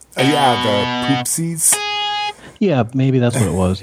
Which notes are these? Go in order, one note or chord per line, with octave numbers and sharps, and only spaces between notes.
B2
G#4